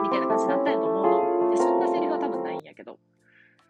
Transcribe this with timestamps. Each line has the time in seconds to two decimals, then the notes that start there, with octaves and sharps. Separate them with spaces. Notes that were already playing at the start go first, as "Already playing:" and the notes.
Already playing: A3 E4 G4
0.11 C4
0.30 A3
0.48 C#4
0.67 A3
0.85 A3
1.04 F4 G#4
1.22 C#4
1.41 A3
1.59 C4 A#4
1.79 G3
1.97 G3
2.15 E4
2.34 C4